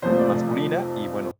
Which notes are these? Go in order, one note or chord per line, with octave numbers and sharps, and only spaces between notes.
F1 F2 C3 F3 A3 C5
D5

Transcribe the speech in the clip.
masculina y bueno,